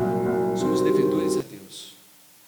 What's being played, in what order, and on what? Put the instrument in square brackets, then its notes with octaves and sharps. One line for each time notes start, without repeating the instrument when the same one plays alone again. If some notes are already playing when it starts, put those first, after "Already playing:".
Already playing: [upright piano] C2 A#2 F#3 [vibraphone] F#4
[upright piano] C2 A#2 F#3
[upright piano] G2 D#3 G3 C4 [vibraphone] F#4
[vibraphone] G4
[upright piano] G2 D#3 G3 C4